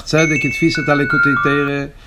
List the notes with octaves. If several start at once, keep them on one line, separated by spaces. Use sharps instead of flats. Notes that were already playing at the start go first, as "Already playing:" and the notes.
C#7
E7
C#7
F#6
F#6
F6
D6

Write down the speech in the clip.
צדק התפיס את הלקוטי תרא,